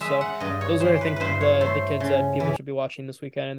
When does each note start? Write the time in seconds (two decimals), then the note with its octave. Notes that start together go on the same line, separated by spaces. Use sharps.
0.01 G#3 E5
0.21 F#5
0.40 G2 D#5
0.61 C#5
0.80 E3 C5
1.01 B4
1.16 G2 B4 C5
1.41 C#5
1.61 A3 C5
2.00 C#3
2.40 E3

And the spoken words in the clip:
So those are, I think, the the kids that people should be watching this weekend, and